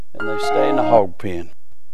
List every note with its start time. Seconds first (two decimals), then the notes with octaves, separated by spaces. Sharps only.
0.19 G#4 F6
0.43 F5
0.51 D#4 F#5
0.73 F#5
0.83 F#3 F5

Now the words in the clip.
And they stay in the hog pen.